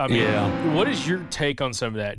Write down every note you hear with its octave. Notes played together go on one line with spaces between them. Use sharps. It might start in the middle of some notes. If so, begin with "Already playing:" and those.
G2 A#2 E3 F3 C4 C#4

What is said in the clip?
I mean, yeah. what is your take on some of that?